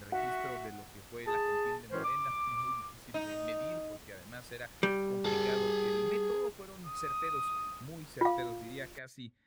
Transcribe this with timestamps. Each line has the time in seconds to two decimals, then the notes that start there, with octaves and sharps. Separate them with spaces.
0.12 F#4 E5 F#5
1.26 G#4 A5
1.91 F#2 A2 E3 C#4 C5
2.03 D6
3.14 D#4
4.83 G3
5.26 G#4 A5
6.86 D#6
8.21 F4 F5